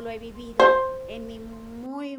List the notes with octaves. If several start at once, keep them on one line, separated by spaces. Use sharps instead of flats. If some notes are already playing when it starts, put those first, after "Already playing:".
C5